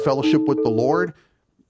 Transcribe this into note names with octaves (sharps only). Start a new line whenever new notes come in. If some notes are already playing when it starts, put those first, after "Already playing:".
Already playing: A4 C#5
D#4
A4
A4